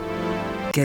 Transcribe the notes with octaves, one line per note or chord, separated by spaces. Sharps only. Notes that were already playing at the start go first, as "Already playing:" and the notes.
Already playing: G2 F3 A3 E4 A4
G3 C4 G4 C5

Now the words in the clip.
que